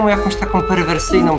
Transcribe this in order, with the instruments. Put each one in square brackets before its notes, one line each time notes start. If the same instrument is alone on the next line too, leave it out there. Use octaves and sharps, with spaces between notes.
[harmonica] F3 [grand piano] G#4 D6
[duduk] A4 [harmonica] E6
[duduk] B3 [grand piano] D4 D#4 E5